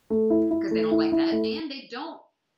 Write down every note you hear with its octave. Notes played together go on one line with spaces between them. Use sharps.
A3
E4
E4
A3
E4
E4
A3